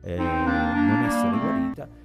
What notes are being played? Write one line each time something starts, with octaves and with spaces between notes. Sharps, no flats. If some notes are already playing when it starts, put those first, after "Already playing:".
C4 D#4
A#3 D4
A#3 D4
G3 A#3
A3 C4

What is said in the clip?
eh, non essere guarita